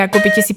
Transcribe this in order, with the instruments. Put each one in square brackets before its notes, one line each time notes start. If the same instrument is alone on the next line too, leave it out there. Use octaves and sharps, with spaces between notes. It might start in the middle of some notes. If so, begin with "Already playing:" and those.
[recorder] D#5